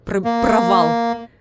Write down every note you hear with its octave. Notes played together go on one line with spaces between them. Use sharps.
A#3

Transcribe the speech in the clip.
провал.